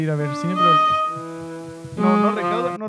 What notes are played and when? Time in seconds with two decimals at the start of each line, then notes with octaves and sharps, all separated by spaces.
0.19 D4
0.56 D#5
1.08 E3
1.99 G#3
2.38 F3